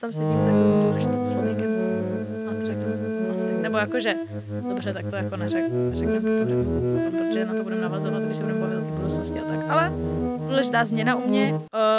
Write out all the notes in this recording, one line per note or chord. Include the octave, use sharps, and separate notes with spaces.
D#3
G#2
G#3
D#3
G#2
B3
G#2
A3
A3
F#3
G#2
A3
A3
G#2
G#2
A3
A3
F#3
A3
E3
G#2
E4
E4
G#2
G#2
B3
G#2
G#2
G#2
G#2
E4
B2
E2
A3
A3
B2
E2
B2
E4
E4
A3
A3
A3
D#3
A3
D#3
A3
D#3
D#3
E2
D#4
D#4
D#3
D#3
E2
D#3
B3
D#3
B3
D#3
D#3
B3
G#3
D#3